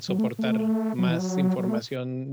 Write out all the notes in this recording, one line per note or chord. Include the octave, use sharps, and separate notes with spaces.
F#3
A3
A3
F#3
E3
F#3
F#3
A3